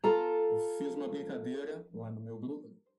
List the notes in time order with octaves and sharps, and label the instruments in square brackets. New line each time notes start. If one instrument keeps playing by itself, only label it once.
[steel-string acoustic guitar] F4 A4 A#5